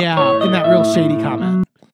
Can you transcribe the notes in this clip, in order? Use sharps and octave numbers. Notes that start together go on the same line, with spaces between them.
A2 C#5
A3
D#5
A3
A2 E5
A2
A2
A2
A2
F#3